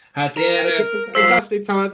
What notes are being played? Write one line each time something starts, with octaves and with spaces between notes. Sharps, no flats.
A#4
F#3 F4 C5 E6 B6 C7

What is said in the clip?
Hát én erre... Gasly